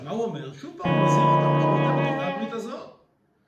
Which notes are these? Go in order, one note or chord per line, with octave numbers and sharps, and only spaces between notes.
D2 D3 F3 A#3 C#4 D#4 B5